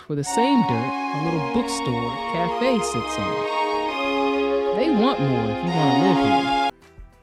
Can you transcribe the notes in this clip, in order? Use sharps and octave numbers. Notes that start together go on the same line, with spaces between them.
C#4 F#4 F#5 A#5
G#5 C6
A#3 C#4 F#4
A#5 C#6
A#3 F4 G#4
C6 D#6
A#3 D#4 G#4
A#5 C#6
C#4 F4 G#4 C6 D#6
C4 F4 G#4
C#4 F4 G#4 F#5 A#5
F5 G#5